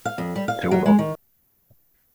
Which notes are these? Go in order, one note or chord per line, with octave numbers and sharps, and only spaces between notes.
F5
F2
G3
F5
F#3
G#3
D#3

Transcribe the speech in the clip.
Seguro.